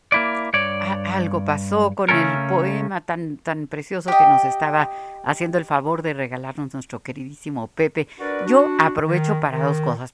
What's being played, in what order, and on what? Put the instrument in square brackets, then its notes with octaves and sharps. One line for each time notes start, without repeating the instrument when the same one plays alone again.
[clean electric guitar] A#3 E4 D5
G2 C#5 D5
C#3 A3 C#4 A4 A#4
[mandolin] G4 D#5
[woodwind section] D4 F#4 A#4 B4 D5
D4 F#4
D#3
D#3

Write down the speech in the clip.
algo pasó con el poema tan tan precioso que nos estaba haciendo el favor de regalarnos nuestro queridísimo Pepe. Yo aprovecho para dos cosas,